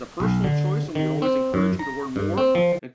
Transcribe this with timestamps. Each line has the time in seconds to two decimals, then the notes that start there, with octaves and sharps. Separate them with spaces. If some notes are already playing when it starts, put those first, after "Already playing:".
0.20 B1
0.44 D3
0.95 D#3
1.22 C4
1.54 F#2
1.79 A#5
2.16 G2
2.38 C4
2.55 F3